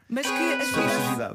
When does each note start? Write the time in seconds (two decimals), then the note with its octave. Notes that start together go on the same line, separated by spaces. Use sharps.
0.25 C4 G#4 B4 C#5 G5
0.74 G#3 B3 C#5 G5 D#6